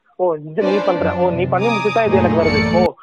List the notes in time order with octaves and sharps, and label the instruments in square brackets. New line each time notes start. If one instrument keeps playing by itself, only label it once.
[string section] C#4 D4 F4 B4 C5 D5
F#2 F3 D4
C3
G#5 A#5 D6 D#6
F#2 A#2 A3 D#4 G#4
A1 F#2 A3 A#3 D5 C#7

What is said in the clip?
ஓ இது நீ பண்ற. ஓ நீ பண்ணி முடிச்சுதான் இது எனக்கு வருது. ஓ